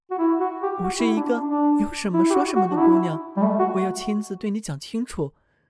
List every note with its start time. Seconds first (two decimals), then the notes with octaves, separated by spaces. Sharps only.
0.11 F#4
0.19 E4
0.40 F#4
0.63 G4
0.84 F#4
0.99 E4
1.17 D4
1.33 D4
1.49 D4
2.14 E4
2.30 G4
2.34 F#4
2.56 F#4
2.71 D4
2.78 E4
3.37 G3
3.42 A3
3.59 F#4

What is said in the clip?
：“我是一个有什么说什么的姑娘，我要亲自对你讲清楚。